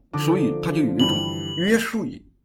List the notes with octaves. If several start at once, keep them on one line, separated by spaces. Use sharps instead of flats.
D3 F3 D4 D#4 D6
G2 E3 G3 F#7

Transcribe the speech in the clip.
所以它就有一种约束力，